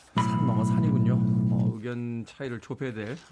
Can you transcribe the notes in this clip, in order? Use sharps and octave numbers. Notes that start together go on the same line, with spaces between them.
B1 A2 B5